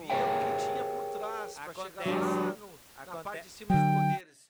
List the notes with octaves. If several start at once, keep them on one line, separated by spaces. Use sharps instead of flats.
G4 G#4 A#4 C#5 E5 G5
F#3 D4 G4
D3 F#3 G5